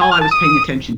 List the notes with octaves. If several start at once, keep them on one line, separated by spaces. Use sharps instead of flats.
G#5
F6
A5
D#6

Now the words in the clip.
all I was paying attention